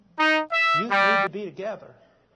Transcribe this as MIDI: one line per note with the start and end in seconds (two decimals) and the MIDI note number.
0.18 0.40 63
0.51 0.80 76
0.91 1.24 55